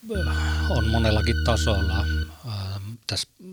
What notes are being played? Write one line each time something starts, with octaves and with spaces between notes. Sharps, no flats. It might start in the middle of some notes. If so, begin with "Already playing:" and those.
D#2 F#6